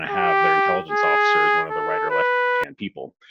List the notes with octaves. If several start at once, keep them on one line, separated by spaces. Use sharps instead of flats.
G4
G#4
A4
B4